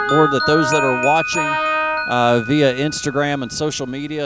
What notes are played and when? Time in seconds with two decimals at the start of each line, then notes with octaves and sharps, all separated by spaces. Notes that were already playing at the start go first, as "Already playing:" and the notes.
Already playing: G#4 F#6
0.09 D#6
0.40 D#4 F#6
0.72 D#7
1.03 D#7
1.34 D#4 D#7
1.66 D#7
1.97 F#6